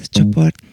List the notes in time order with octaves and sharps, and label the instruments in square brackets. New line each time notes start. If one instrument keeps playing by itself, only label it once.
[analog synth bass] G#2